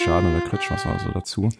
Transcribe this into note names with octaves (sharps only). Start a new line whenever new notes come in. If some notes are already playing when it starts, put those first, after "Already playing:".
Already playing: F4
G4